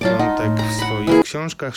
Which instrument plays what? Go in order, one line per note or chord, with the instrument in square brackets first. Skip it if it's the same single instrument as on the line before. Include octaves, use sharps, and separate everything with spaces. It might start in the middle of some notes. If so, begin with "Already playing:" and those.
[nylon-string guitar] F#3 D5 [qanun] F4 A5 D6
[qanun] D#4 [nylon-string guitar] F#5
[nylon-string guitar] A2
[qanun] A#5
F#5 B5
E3 A#3 G#4